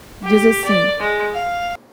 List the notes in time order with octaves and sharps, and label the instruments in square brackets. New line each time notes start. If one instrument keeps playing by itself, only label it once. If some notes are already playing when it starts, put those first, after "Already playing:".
[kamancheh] G4
D5
G#3
F5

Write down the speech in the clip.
Diz assim: